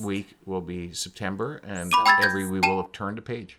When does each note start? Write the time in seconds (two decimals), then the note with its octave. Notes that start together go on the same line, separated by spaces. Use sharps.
1.91 B5 D6 D#7
2.06 G5 B5 E6 G#6 A6
2.22 G6 G#6 A#6
2.63 G5 A5 D#7 E7